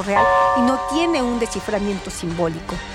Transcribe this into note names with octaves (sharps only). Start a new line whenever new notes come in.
C#5 F#5 A#5 C6 D6 A6